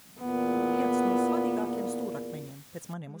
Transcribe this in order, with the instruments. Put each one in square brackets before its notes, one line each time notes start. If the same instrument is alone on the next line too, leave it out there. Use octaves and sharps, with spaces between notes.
[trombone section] E2 A#2 [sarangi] B3